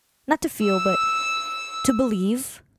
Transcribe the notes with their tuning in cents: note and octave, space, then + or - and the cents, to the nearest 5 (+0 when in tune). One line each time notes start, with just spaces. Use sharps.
E6 -5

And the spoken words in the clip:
not to feel, but to believe.